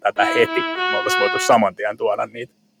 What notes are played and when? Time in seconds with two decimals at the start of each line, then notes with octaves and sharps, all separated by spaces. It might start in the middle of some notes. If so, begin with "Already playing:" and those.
0.18 E4
0.48 E4
0.78 F#4
1.07 F#4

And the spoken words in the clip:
tätä heti, me oltaisiin voitu saman tien tuoda niitä.